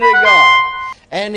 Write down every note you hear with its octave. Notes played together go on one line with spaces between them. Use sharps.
B5
F#5
C6